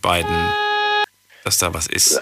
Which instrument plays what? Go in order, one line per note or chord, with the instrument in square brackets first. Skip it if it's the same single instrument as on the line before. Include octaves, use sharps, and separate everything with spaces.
[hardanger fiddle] G#4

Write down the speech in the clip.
beiden, dass da was ist.